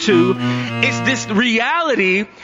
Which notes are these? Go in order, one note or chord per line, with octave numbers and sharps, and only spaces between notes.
B2 B3
B2 B3
A#2 A#3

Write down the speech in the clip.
to is this reality